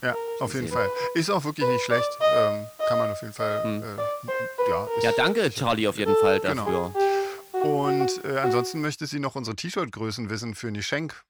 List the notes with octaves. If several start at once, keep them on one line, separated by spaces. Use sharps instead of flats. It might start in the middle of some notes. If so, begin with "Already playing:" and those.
A#4
B4
B4
D5
D#5
D#5
D#5
D5
C5
B4
A#4
A4
G#4
G4
F#4
F#4
F#4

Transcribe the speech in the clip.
ja auf jeden. Fall. Ist auch wirklich nicht schlecht. Ähm, kann man auf jeden Fall, Hm. äh, ja. Ja, danke. Charlie, auf jeden Fall Genau. Und äh, ansonsten möchte sie noch unsere T-Shirt-Größen wissen für Nischenk.